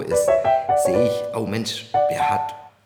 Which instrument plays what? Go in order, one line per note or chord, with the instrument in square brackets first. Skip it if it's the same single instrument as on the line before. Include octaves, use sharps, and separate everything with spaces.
[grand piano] B4 D5
C#5 E5
E5 G5
D5 F#5
C#5
B4 D5
D5 F#5
F#5 A5